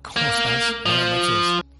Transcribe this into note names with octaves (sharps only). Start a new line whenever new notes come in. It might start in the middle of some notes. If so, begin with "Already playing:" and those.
A#3
F3